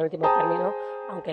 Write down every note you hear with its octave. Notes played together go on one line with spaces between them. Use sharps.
G#4 C5 G5 A5 A#5 D#6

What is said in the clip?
en último término, aunque